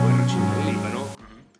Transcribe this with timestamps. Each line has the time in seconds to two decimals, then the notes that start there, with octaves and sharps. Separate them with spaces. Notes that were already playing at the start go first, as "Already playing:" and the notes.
Already playing: B2 F#3 C#4
0.29 G#2 F#3 C#4